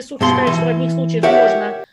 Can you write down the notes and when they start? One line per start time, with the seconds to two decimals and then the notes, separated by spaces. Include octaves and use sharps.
0.21 G2 B2 C6
0.47 E3
1.23 G4 A#4 C#5 E5 F#5